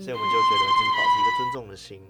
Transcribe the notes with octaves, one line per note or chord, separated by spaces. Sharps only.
C6
B5